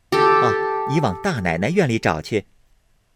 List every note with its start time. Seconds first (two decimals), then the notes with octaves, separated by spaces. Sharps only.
0.12 G4 A4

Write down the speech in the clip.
：“啊，你往大奶奶院里找去。”